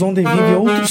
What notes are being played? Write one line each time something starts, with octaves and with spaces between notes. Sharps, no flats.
A#3
G#2 E3 G3 A3
G#3